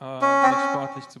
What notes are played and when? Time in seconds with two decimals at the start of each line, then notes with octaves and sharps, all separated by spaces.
0.21 C#4
0.43 C4
0.51 C#4